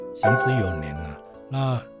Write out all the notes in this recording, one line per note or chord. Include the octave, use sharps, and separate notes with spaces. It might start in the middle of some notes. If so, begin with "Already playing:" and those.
G4 C5 C#5 E5 G5